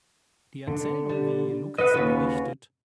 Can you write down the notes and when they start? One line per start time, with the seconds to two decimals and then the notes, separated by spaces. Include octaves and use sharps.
0.68 D3
1.09 G3
1.78 B4 D#5 F#5
1.94 D#2 C#3 F4 F#4 B4